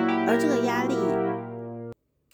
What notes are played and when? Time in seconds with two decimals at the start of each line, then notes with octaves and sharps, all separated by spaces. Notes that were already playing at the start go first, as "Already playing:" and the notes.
Already playing: A#2 F#3 A#3 E4 F#4
0.08 G4
0.29 A#4
1.28 A#2 A#3